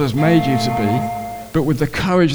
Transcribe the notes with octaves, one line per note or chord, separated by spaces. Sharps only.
A#2 A3 F5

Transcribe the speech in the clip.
has made you to be, but with the courage